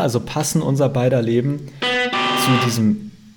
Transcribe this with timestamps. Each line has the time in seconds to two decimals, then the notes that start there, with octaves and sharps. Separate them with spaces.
1.83 B3
2.13 B2 G4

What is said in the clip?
Also passen unser beider Leben zu diesem,